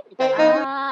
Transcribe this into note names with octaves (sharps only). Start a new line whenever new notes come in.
C4
D#4